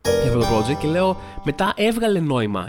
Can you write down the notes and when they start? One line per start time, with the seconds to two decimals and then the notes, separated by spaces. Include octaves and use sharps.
0.05 F1 A#4 D5 G#5 A#5
0.41 G3 G5